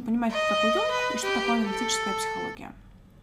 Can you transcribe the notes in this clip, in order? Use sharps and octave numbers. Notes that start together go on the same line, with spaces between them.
D#5
B4
G4
A4